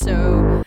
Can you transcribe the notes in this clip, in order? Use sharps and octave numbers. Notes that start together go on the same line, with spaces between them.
G#1